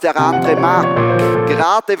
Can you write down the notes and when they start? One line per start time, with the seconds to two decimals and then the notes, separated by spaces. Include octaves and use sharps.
0.19 C3 G#5
0.32 F#5
0.38 F3
0.45 C#5
0.57 C3 C#5
0.70 D5
0.77 F3
0.83 C#5
0.96 A#2 C#5
1.09 C5
1.15 F3
1.21 A4
1.35 A#2 A4